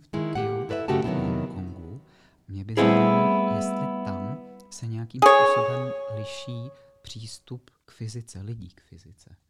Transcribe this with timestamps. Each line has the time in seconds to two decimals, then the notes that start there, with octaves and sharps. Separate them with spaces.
0.13 D#3 G#3 E4
0.35 A#3 G4 F#5
0.69 E4 A4 B4 C#5 E5
0.88 F#2 C#3 A3 F#4 G4 A5
1.04 C3 D#3 F#3 B3 C4 E4
2.77 G3 A3 B3 C4 E4 G#4
5.22 G#4 C#5